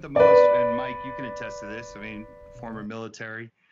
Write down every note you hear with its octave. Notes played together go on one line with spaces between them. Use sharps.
B4 D5